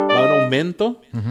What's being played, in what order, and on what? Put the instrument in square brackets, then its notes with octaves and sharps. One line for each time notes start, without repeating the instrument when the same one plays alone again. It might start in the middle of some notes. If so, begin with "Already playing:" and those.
Already playing: [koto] G3 D4 A4
[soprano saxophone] D5
D#5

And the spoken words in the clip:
va en aumento